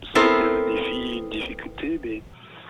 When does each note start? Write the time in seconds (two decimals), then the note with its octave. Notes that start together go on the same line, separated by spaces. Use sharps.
0.15 B3 C4 E4 A4 A#4 C5